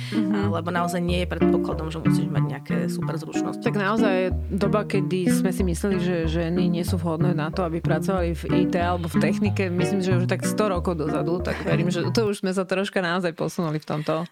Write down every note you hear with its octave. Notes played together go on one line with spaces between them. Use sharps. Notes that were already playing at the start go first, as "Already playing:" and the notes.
Already playing: B2
G#3 D#4
G#2
F3 B3 F4
D#2
D3 F#3 D4 F4
D2
D3 F#3 D4
D3
F3 A#3
D3
G#3 D#4 F#4
D3
F#3 B3 D4 F#4
D#2
D#3 A#3
D3
F3 B3
D2
D3 G#3
D2
D3 F3 G#3
F#2
D3 F#3
D2
D3 F3
D2
D3 F#3 B3 D4
F2
D3 G#3
G#2
D#3 A#3 D4 F#4
B2
F#3 B3 D4
D#2
D3 F3 A#3 F4
D#2
D3 G#3
B2